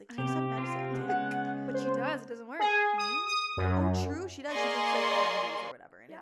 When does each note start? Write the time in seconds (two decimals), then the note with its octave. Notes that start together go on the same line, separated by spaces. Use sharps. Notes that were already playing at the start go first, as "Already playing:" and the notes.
0.18 C3 G4
0.58 C4 F4
0.94 C#3 G#3 B3
1.09 F#5
1.74 C5
2.59 G#4
2.98 D#6
3.27 D#6
3.57 F#2
4.51 A#3 G#4 D5 D#5 C6 C#6